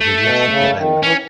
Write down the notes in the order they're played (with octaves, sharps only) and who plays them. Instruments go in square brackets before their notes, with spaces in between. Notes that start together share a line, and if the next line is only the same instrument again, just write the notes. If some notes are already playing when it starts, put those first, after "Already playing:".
Already playing: [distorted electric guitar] A3
[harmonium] B2
C#3
D#3
[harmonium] E3 [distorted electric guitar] C#4